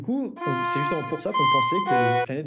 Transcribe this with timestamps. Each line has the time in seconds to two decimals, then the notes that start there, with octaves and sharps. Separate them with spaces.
0.39 F4
1.32 C6
1.87 F#4 B4